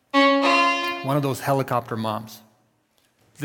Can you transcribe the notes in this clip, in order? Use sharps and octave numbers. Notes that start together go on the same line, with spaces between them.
C#4
F4